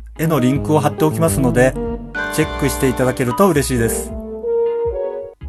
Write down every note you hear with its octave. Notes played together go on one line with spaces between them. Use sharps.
D#3
D#4
G#2
G4
A2
G2
E3
D3
A#3
G2 A3 D5 F#5 C6 F#6 G6
B5 D#6
G3 A3 A#3
A3
A#4
F#4 G#4 A#4 B4 C#5